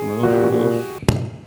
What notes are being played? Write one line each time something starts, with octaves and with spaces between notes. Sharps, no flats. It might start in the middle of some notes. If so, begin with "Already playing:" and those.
Already playing: G#4
A#2 F#4
G4
F#4
A#2